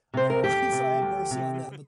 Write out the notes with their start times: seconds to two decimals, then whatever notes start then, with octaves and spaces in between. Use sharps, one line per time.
0.14 C3 C5
0.30 A#4
0.43 F2 G4
0.72 C3
1.02 D2
1.31 C3